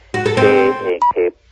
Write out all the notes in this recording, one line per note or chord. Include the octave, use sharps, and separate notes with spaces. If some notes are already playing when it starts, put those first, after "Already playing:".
F#4
A4
C4